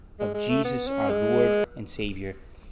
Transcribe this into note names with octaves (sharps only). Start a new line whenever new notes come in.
G#3
G#3
A3
B3
C#4
G#3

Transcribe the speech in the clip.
of Jesus, our Lord and Savior.